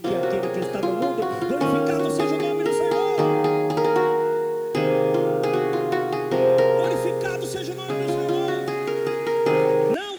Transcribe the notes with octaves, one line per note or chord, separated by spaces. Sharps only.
C3 F#3 A#3 F4
F#4
G#4
G#4
F4
F4
F#4
F4
D#3 A#3 C#4
F#4
G#4
G#4
A#4
G#4
D#3 F#3 A#3 G#4
G#4
G#4
A#4
G#4
F#4
C3 D#3 A#3 G#4
F4
G#4
F#4
F4
F#4
G#4
C3 F3 G#3 A#4
A#4
G#4
C#3 G#3 G#4
F4
F4
F#4
G#4
A#4
G#4
A#4
C3 D#3 F#3 G#4